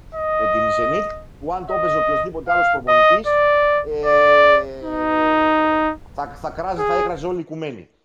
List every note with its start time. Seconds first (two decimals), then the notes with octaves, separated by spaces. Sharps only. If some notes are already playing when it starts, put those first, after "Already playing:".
0.15 D#5
1.70 D#5
2.48 F5
2.88 D#5
3.27 D5
4.06 D5
4.83 D#4
6.79 G#4